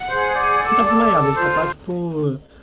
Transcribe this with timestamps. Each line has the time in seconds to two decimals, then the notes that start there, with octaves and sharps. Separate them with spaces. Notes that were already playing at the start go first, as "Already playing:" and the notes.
Already playing: F#5
0.10 G#4 C5
0.35 D5 F#5
0.61 A4 D5
0.86 A4 D5
1.11 A4
1.37 F4 C5